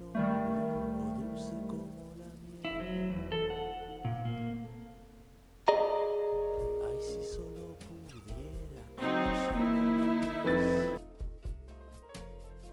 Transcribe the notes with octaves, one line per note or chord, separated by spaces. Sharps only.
D#3 G3 A3
E4
F#3
E2
A4
F#5
A#2
A#3
G#4 D5 D#5 A#5
F#3 C4 D#4
A#3 D#4 E4
F2 D#3 B4 A6